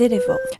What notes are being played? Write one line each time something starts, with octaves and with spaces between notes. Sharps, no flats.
B4
C5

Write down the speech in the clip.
it evolved?